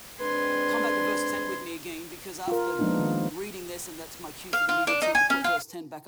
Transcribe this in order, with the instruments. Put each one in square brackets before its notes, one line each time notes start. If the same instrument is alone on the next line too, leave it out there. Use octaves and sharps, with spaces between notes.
[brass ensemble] G#3 C4 D4 [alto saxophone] B4 [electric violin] C6 G#6
[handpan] F4 A#4
F3 G#3 A#3 B3 D4 D#4
D#3
[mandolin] F5
F4
D4
D#4
G#5
C#4
F4